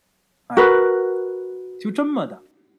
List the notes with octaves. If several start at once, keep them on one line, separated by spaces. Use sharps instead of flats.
F#4 A#4 B4